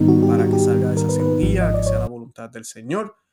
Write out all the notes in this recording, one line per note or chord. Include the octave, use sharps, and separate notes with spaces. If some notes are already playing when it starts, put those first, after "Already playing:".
Already playing: G#2 D#3 G3 B3 D#4
F#4
G4
F#4
G4
A#4
B4
B4
G#1 G#2 F3
D#5
D5
C#5